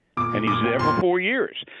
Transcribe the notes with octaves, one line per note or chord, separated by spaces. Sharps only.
A#2 D6
A#2
A#2 D6
C4
A#2 C6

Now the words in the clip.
and he's there for four years.